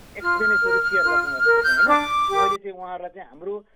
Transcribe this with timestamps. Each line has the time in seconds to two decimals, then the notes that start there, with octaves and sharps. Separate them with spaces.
0.21 F4 F6
0.63 A#4
1.05 F4
1.46 A#4
1.62 G6
1.75 F6
1.87 D4 D6
2.29 G4 A#4